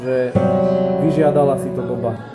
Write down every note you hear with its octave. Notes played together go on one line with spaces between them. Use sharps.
E2 C3 F#3 G3 C4 C#5